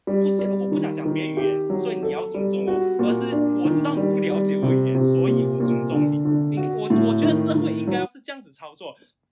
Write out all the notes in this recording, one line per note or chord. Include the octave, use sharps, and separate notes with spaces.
G3
G3
D#3
D#3
G4
F#3
A4
G3
F#4
A#2
D4
D#3
G3
G3
C3
C3
A#2
A#2
D3
D3
F#4
A2
D#3
D#3
F#3